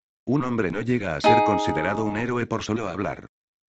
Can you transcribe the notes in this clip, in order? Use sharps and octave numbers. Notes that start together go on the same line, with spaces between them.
D#4 G#4